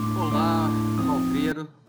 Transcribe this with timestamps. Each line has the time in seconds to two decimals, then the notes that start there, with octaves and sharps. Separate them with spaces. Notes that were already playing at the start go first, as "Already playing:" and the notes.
Already playing: A2 A3 D4 C6 D6
0.22 C6
0.31 A2 A3 D4 D6
0.98 F3 C4 D#4 D#6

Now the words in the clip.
Olá, Valtreiro.